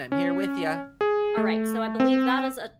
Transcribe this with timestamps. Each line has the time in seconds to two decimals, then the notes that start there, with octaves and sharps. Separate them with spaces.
0.12 C#4
1.01 G#4
1.37 A3
2.00 C4